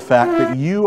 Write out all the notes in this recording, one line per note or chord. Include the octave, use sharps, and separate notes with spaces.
F4
E4